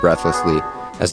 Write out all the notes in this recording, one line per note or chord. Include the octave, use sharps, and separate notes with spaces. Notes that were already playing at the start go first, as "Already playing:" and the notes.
Already playing: C#5
B3 D4 F#4
F#4
B3 G#4
D4 F#4
B3